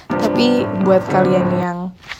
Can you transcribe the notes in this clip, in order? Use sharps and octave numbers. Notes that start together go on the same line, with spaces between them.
G2 C3 F3 D4
C3
A2
C3
F2 D3 G3 C4
C3
A2